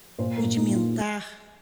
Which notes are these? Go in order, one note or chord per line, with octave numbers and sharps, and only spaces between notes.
A#2 C5
A#4
A#2
D#4
A#2
F4